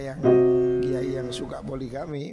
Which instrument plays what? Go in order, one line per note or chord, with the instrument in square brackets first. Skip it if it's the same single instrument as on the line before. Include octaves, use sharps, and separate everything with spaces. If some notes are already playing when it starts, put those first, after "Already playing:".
[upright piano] C3 F#4 D#5